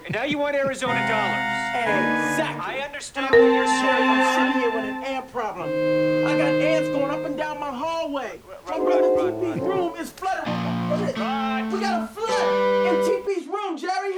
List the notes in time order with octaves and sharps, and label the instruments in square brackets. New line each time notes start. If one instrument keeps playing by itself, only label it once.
[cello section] C3 G#3 [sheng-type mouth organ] F5 F#5 [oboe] A#5
[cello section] D3 A#3 D#4 [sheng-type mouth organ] B4 G#5
[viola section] C4 A5 [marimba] A#4
[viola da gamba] D#3 C5
[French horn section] D4 D#4 F#4 G#4 C5
A2
C3 F3 F#3 C4 C#4 A4
[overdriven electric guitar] A#2 F3
A3
[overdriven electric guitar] G3 D5 [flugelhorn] B4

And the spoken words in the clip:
And now you want Arizona dollars. Exactly. I understand I'm- what you're saying, Jerry, saying, I'm Rod. sitting here with an ant problem. I got ants going up and down my hallway. my brother TP's room is flooded with water. Look at this. Rod. We got a flood in TP's room, Jerry.